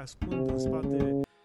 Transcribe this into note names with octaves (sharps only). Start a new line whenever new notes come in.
D#4
C3 C#4
C#4
A3
C#3 C#4
C#4